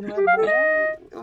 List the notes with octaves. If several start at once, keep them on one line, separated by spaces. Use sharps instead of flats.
G4
F5
A4
D#5